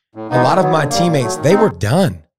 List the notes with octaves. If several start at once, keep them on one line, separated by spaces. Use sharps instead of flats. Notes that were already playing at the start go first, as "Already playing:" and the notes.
A2
E3 G#3 B3 D#4
D#3
F#3 B3
D3
G3 A#3
A#2
F#3 A3
D#3
G#3 C4 D#4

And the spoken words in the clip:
a lot of my teammates, they were done.